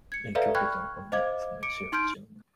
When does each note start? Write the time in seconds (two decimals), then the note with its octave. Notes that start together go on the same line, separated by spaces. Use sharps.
0.12 G#6 C#7
0.35 A4 B4 D5 E5 F5 A#5
0.55 G5 B5 C#6 F6 F#6 G#6
1.12 C5 D#5 F5 D6 G#6
1.63 D6 C#7 D7
1.92 D#4 C6 F6 G6 D7